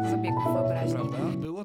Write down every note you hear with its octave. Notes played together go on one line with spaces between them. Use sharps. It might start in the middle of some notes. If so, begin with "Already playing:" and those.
Already playing: A2 F#5
A3 E4
B2 A5
B5
B3 E4 E5
C#5
B2 E5
B3 E4
C#3 C#6
F#3 B3 E4